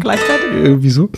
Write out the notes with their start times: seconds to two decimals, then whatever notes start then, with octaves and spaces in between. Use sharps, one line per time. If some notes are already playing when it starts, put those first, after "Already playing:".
0.13 B4
0.17 A4
0.21 D#5
0.25 A5
0.29 D5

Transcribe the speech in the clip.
Gleichzeitig? Irgendwie so.